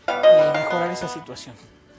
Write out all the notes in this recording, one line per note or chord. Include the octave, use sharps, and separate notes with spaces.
G3 B3 F5
B2 D#5
G3 B3
D#3 F5
B3
B2
B3